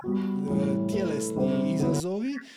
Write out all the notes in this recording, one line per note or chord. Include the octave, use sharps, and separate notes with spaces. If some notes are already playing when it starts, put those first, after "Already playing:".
G3 B3 F#4
A2 E3 G3
A3 E4 B4
C3 G3 C4 G4 C5
D3 F#3 B3 E4